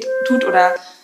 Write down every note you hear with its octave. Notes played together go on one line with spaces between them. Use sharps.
C5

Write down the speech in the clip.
tut oder